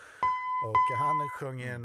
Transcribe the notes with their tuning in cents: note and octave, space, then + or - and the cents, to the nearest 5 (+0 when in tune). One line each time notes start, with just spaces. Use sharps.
B5 +35
B5 +35